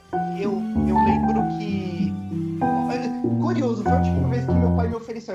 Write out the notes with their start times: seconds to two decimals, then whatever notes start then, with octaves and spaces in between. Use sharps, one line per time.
0.13 F3 F#5
0.44 A3
0.75 D2
0.95 A5
1.06 D2 G#5
1.23 G5
1.37 E3 F#5
1.68 G2
1.99 G2
2.31 E3
2.61 B3 G5
2.92 B3
3.24 A#2
3.55 B3
3.85 F2 F#5
4.17 C3
4.48 F2